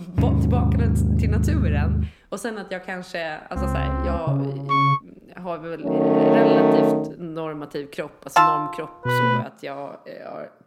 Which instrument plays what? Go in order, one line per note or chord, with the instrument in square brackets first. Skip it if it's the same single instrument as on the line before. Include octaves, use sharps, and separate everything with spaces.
[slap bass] D#2 G#2 B2 C#4
[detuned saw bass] C#2 [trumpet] C4
[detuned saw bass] C#3
[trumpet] C#6
[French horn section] D#3 F#3 A3 C#4
[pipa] F4 A5 [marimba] C6 E6
[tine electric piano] B2 B5 [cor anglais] B4